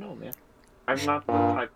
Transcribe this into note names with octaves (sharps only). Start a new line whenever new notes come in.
G2
G2 A#2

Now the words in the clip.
know, man. I'm not the type